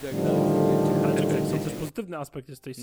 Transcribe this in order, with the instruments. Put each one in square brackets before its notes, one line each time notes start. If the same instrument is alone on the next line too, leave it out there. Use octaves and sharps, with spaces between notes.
[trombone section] A2 D3 D#3 F3 G3